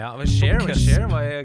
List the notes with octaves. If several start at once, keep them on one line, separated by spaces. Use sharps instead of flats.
C#2 G#2
D#3 F#3
B1
E2
A#2